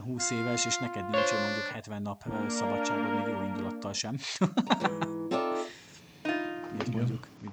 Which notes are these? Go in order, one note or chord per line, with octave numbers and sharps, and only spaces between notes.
F4 F5
D4 C5 C#5
A#3 D4 A#4
A#5
G#2 E3
C4 D#4 F4 A4 D5 E5
D#4 F4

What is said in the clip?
20 éves, és neked nincs mondjuk 70 nap ö, szabadságod, még jó indulattal sem. Mint mondjuk, mint